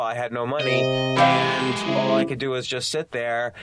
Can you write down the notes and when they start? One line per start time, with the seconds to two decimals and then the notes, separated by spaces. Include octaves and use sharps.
0.60 C3 D#5
1.16 E3 G#3 G4 A4 F5
1.87 C#3 C4 E4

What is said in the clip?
I had no money, and all I could do was just sit there.